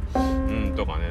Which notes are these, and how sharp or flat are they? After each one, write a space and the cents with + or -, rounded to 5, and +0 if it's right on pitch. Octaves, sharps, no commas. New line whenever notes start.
C4 +25 G5 -30